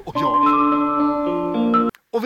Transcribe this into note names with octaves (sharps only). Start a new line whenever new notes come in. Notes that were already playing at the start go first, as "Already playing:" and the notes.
D4 C6
C6
D3 E6
D6
D4 E6
D4
F3
A#3
E6